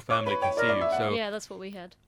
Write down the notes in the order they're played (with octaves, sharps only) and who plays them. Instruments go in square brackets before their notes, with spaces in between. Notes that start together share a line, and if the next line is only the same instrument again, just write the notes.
[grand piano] C#5 [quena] D6
[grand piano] B4 [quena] B5
[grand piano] C#5 [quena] G5
[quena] A#4 [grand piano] D5
[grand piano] D5
E5
F#5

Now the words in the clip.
family can see you. So, yeah, that's what we had.